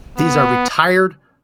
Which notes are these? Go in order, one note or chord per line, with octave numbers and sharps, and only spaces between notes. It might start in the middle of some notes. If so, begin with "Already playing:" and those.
B3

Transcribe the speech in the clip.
These are retired